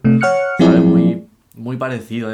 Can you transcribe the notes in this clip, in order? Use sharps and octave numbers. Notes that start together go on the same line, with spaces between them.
C3 A3
C#5 F#5 F6 F#6 C#7
F3 F#3 C4 E4 G#4 D5